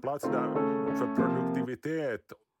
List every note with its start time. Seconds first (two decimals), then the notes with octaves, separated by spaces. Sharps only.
0.23 D#3 A3 C4 F4 A#4
0.54 C#3 A3 C#4 A4
0.86 A3 C#4 A4
1.18 C3 F3 A#3 F4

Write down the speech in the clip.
plats där för produktivitet